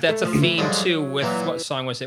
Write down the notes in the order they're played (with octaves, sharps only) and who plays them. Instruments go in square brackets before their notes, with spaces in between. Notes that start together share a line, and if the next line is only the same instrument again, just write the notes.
[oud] A3
F3
E3
[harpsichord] G2 D3 F3 G#3 [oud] F#3
[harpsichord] A#2 F#3 A#3 [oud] E3